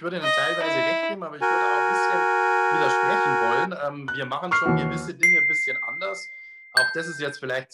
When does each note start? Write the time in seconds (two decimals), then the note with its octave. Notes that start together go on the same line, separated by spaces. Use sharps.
0.23 D#5
0.62 E4
1.41 F#4 A#4 G#5
4.08 F#6
4.51 C#6 F6 C7
4.66 D#2 E3 F#4
5.23 C7
6.77 G6